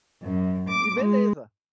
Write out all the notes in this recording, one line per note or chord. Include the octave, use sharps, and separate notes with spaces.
F#2
D6
G#3